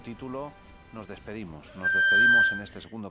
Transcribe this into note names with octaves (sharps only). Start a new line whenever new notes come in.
G6